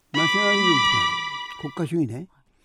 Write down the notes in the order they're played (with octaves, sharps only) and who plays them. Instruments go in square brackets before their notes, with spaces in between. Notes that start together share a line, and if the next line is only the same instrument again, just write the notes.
[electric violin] B5 D6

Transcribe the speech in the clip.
ナショナリズムってのは、国家主義ね。